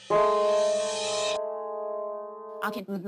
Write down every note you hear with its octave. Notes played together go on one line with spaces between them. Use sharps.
G#3 A3